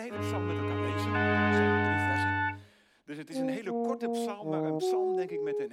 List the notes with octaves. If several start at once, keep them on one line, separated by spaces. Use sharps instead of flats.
G2 G#3
F#5 A5
C4
A#3
A#3
D#3
F#4
G#4